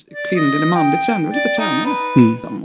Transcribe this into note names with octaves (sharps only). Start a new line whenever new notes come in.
D5
D#5
G5
D5
D#4
B4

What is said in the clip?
kvinnlig eller manlig tränare. Vi letar tränare. Liksom.